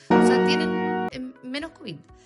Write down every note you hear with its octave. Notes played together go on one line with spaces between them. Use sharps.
F#3 A#3 D#4 F#4 A#4